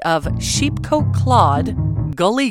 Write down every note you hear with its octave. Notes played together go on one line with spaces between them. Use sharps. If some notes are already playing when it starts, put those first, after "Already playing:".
A#1 F2 A2
C2 G#2
G2 C3 E3 G#3
F1 E2 E3 C4
C#2 G#2 D#3
B1 A2 D3 D#3